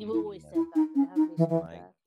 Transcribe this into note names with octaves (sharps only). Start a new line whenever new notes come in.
E4
E4
D#4
C#4
D#4
E3
E3